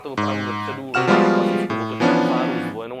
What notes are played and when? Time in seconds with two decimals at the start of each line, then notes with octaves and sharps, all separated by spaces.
0.17 G#2
0.94 C3 F#4 F#5 F6 E7
1.07 F3 G3 G#3 B3 F4 F#4
1.70 A2
2.00 E3 F3 B3 C#4 D4